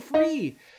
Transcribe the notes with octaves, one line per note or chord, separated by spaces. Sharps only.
D#4 D#5